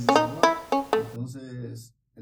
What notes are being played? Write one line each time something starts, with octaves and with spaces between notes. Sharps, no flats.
C#4
D#4
E4
C#4
A3